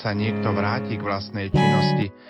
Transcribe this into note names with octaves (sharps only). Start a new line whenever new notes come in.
G#2 C#3
D3 F#3 G3 G#5 B5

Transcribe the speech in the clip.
sa niekto vráti k vlastnej činnosti,